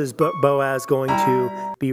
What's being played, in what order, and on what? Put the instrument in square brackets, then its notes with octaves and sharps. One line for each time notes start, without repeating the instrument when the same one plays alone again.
[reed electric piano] C#6
[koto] G3 E4 [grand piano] A#5